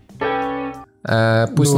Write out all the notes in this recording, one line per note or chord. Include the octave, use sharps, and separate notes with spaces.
C#4 A4 B4 D5 G5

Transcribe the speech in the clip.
E, później...